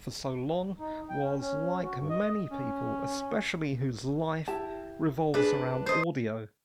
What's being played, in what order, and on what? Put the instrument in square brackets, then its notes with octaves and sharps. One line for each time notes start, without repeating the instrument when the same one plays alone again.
[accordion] D#4
G5
C#4
C#4
F#4
G2
D#5
[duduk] C#4
[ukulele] E4 G4 A5
[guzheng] D4 B4 [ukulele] G#4 D5
[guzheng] C5 D#5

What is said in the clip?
for so long was like many people, especially whose life revolves around audio,